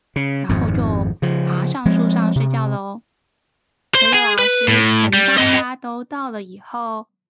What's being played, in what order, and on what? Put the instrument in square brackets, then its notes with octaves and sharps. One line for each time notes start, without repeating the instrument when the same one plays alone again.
[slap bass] C#3
G#1 F2 G#2
C#3 F3
F3 G#3 C4
C3
[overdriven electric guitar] C5 C6
G#4 G#5
B4
A2
G3
C4 D#5